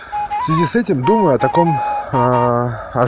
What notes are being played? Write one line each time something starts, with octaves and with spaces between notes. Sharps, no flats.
G#5
G#5
B5
C#6
B5
A#5
G#5
A#5
G#5
A#5
A#5